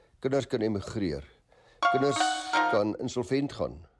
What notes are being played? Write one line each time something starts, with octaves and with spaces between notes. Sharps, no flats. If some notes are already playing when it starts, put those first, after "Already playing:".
F5 C#6
D#4 F#5
F3 G3 D#4 A#4